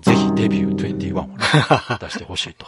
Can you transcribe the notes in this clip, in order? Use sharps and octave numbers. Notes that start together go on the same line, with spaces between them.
F#2 C3 D#3 G3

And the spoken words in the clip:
ぜひデビュー21をね、出してほしいと。